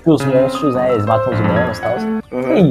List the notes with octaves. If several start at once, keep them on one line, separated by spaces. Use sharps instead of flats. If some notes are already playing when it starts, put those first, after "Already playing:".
C#3
C4
D#6
G1
E6
C5
A#1
F2
G#6
F#5
A3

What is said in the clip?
que os monstros, né? Eles matam os humanos e tal. É Uhum.